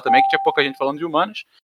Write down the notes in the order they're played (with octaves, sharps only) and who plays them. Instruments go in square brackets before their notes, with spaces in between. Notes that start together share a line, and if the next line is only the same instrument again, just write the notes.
[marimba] G5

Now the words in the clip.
também, que tinha pouca gente falando de humanas.